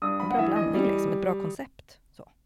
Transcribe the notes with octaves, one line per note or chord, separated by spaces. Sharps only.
G2 D#6
B5
F#5
E3 E5
D#5
G3